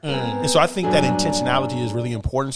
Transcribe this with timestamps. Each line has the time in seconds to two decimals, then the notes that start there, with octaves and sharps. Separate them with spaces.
0.09 B3 C4 G#4 A#4
0.83 G2 A#2 F#3 D4 G#4 A4